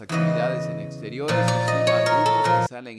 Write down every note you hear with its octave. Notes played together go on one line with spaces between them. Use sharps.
E2 C#3 E3 D#5
A#2 F3 D5
D5
D#5
C#5
A#4
A4
A#2 F3 A#4